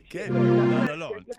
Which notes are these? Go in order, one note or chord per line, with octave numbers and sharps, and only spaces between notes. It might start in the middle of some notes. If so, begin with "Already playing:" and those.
C3 G3 A#3 F4